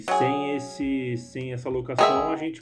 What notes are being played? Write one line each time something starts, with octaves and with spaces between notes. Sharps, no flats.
F#3 G#4
B2 D#3 G#3 G#4 E5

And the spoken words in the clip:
sem, esse, sem essa locação, a gente